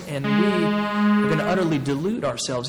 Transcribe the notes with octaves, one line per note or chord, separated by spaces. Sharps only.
G#3